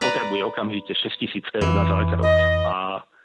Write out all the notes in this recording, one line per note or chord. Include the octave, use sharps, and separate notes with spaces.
B4 D5 A#5
F2 E3
D#5